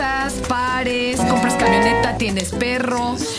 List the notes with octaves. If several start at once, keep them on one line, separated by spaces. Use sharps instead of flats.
F3 F#3 A#3 C#4 E5
A#4 F5 A5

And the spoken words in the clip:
casas, pares, compras camioneta, tienes perro,